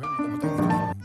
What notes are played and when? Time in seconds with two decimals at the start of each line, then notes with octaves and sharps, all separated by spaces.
0.03 D6
0.19 D4
0.43 D#3
0.58 A#1
0.70 A5